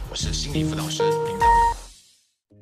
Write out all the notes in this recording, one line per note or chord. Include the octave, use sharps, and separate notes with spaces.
D#2
D#3
A#4
A#5